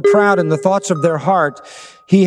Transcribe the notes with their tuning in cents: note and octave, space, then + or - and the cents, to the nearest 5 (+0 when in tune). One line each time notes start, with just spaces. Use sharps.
G#4 -45
D#6 +10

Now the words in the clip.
proud in the thoughts of their heart. He